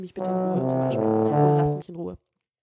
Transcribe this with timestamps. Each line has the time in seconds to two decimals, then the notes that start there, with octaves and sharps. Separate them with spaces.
0.18 F#3
0.55 C3
0.93 A2
1.30 D3